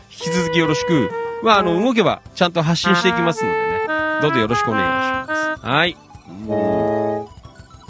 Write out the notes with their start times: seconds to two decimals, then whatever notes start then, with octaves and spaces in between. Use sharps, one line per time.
0.22 B4
1.12 A#4
1.49 G#3
2.85 F3
3.02 A#3
3.37 A4
3.88 D#4
4.27 E4
4.51 G#4
4.72 C4
5.29 D#4
6.49 A2 G#4 D#5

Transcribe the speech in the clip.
引き続きよろしく。まあ、あの、動けばちゃんと発信していきますのでね。どうぞよろしくお願いします。はい。うん。